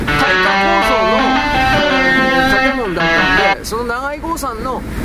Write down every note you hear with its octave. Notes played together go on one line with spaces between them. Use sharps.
D3
F#3
G3
A3
C4
D4
C4
D4
C4
E3
F#3
G3